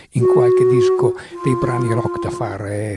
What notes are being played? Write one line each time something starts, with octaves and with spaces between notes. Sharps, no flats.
F#4
F4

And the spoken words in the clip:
in qualche disco dei brani rock da fare